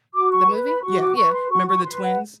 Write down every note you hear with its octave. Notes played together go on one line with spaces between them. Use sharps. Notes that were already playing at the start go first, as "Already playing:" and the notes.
F#4 D6
C#6
B4
B5
F#4 C#6
D6
B4 C#6
C6
F#4 C#6
C#6
B4 C6
F#5